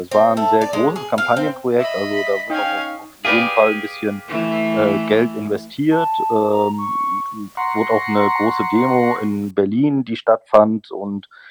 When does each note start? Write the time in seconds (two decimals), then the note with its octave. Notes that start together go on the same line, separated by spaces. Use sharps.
0.11 C4
0.37 A3
0.61 D5
0.73 G#3
0.96 G#4
1.18 F5
1.37 C4
1.79 D#5 E5 B5
2.14 B6
2.50 C#4 D#4 F5 G5 G#5
3.25 G4 G#4 B4 D5 F5
4.28 E3 A3
5.91 A5
6.51 A#5
6.78 C#6
7.57 F#5 A#5 C6 C#6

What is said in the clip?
Es war ein sehr großes Kampagnenprojekt, also da wurde auch auf, auf jeden Fall ein bisschen äh, Geld investiert. Ähm, wurde auch eine große Demo in Berlin, die stattfand und